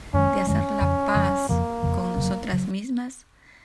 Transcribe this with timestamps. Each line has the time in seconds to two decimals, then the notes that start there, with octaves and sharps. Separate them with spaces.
0.14 F#2 D#3 G#3 C#4
0.47 F#2 D#3 G#3 C#4
0.81 F2 C#3 F3
1.15 F2 C#3 F3
1.49 F2 C#3 F3 A#3
1.83 F2 C#3 F3
2.17 F1 F2 C#3 F#3
2.53 C#3 F#3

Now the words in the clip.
de hacer la paz con nosotras mismas,